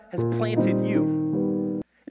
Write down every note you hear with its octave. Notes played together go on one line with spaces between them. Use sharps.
A#2
G3 C4 D#4
D#3
G3 B3